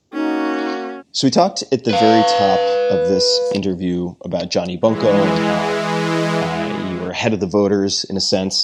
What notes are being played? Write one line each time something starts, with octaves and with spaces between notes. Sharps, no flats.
A#3 C#4 D#4 F#4
B4 F5
E3 G#3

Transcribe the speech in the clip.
So we talked at the very top of this interview about Johnny Bunko and how uh, you were ahead of the voters in a sense.